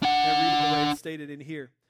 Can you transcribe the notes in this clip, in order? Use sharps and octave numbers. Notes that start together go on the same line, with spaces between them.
D4 F#5